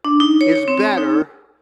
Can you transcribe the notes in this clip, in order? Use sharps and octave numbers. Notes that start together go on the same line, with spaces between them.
D4
D#4
C#5
C#5
C4
C#5
D#4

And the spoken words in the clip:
is better